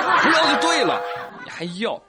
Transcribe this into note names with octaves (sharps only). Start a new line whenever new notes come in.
B4 D#5 F5 G#5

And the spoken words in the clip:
不要就对了，你还要？